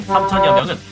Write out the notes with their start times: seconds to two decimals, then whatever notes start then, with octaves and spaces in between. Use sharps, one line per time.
0.08 G3
0.32 G3